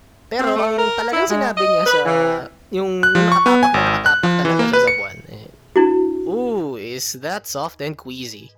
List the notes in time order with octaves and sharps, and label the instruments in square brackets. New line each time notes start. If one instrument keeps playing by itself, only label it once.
[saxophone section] C4
A3
A#4
E4
G#3
D#5
B4
E3
[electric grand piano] F#6
F3
C#6
B3
G#5
G#1
F#6
F3
E3
A#3
B4
C#7
[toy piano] D4 E4 F#4